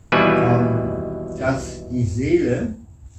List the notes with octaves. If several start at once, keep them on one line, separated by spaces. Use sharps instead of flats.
D#2 B2 E3 G3 B4 G#5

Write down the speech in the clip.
ähm, dass die Seele